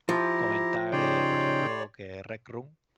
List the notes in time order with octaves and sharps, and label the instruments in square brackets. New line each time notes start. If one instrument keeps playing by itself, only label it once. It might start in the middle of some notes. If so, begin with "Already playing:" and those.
[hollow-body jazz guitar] F3 [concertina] E4 G4 [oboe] A#5
[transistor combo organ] C#3 D#4 G5 [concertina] G4 C#5 D5 [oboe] C6